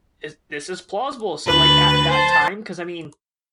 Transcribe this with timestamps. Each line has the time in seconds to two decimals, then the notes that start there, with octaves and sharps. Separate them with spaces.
1.46 D2 B4
2.11 C5 A5